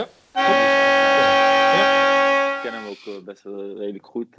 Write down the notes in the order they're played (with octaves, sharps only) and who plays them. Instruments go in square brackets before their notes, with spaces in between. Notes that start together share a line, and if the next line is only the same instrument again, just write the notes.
[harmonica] C#4 G5